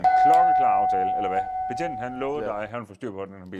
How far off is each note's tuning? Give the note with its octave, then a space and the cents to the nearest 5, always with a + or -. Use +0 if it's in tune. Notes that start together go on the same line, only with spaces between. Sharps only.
F#5 +10
F#5 +20